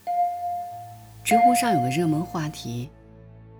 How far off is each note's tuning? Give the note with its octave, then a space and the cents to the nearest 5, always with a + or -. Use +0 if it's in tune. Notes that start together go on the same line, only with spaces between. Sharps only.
F5 +15
F5 +20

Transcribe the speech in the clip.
知乎上有个热门话题：